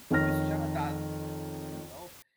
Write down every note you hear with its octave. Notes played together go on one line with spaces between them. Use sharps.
F2 D#3 C#5 F6 A#6